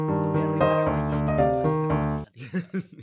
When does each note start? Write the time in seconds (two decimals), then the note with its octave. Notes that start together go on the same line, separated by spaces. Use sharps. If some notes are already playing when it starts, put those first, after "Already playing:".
Already playing: D#3
0.08 G2
0.34 D#3
0.60 D#3 C5 D#5
0.86 D2
1.12 D2
1.28 D#5
1.38 C3 D5 F5
1.64 D#3
1.90 D2